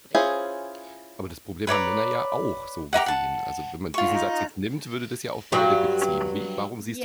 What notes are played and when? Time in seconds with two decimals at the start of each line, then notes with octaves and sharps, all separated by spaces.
0.14 C#4 E4 F4 G#4 C5
1.67 B4 C#5 D5 A#5
2.93 G4 A#4 D#5 F#5
3.06 F#5 A5
3.94 F4 C#6
5.52 G2 F#3